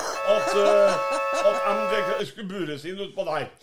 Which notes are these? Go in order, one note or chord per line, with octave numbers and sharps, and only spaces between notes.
C#5 E5 A5